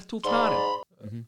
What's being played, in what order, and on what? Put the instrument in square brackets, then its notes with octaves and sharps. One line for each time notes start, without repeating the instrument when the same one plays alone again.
[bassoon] G#2 [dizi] D5 [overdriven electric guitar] B5 C6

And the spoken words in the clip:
ert þú farin